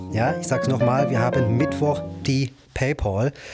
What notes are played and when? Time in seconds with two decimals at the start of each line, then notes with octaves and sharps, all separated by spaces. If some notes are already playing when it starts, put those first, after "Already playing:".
Already playing: F#2
0.10 D#3
0.27 F3 C5
0.45 F3
0.54 C#5
0.63 A2
0.80 A2 D5
0.98 F3 D5
1.15 F3 C#5
1.33 F#2 C5
1.51 C#3
1.60 C#5
1.69 F#2
1.86 E3 D5
2.03 F#2
2.21 C#3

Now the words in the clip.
Ja, ich sage es nochmal, wir haben Mittwoch die PayPal.